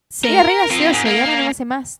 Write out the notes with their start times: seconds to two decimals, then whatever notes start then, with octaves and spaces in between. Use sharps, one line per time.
0.24 A#4
0.70 C4 F4
0.94 G#2
1.06 A#3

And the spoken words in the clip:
Sí. Era re gracioso y ahora no lo hace más.